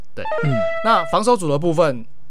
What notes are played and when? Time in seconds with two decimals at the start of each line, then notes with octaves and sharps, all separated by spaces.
0.25 A5
0.32 D#5
0.38 A#4
0.45 F5
0.51 E5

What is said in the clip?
对，嗯。那防守组的部分，